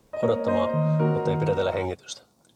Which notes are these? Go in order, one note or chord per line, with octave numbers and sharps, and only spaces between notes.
D#5
A#3 A#4 C#5
A#3 C5 D#5
D#3
A#3 F#4 A#4
D#3